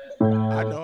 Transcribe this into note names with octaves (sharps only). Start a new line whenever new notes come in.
A2